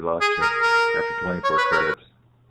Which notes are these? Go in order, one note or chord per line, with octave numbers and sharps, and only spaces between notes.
G#4
A#4
A#4
C#5
B4
A#4